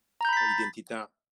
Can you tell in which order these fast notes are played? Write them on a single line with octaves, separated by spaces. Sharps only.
A#5 G6 B5 B6 A6